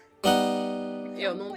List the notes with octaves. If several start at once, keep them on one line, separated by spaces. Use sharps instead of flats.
G3 B3 D#4 F#5